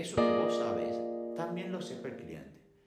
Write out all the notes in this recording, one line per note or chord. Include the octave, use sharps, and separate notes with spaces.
A#3 F4 G#4 D5 D#5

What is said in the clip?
eso que vos sabes también lo sepa el cliente.